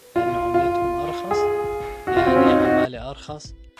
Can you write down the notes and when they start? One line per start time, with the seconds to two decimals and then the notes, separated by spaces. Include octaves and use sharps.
0.16 F4
0.54 F4
1.31 G#4
2.07 F#4
2.17 F4
2.26 C4
2.36 C#4
2.45 D#4
2.65 F#4